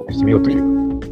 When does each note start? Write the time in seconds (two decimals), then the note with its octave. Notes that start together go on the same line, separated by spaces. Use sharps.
0.15 C#4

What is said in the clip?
してみようという。